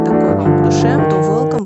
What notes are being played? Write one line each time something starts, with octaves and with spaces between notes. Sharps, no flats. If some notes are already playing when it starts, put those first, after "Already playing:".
Already playing: E3 A3 D4 F#4
A3 D4 F#4
G2
D3 F3
G2
D3 F3
D#3